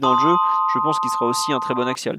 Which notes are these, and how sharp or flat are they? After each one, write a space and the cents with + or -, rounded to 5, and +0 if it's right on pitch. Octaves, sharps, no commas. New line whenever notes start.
A5 +0 C6 +0 D#6 +0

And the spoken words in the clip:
dans le jeu, je pense qu'il sera aussi un très bon axial.